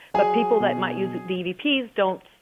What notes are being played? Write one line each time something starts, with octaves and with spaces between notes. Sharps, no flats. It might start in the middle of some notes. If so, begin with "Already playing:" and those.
F#3 G#4 G#5
B2
F#3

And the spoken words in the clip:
But people that might use the EVPs don't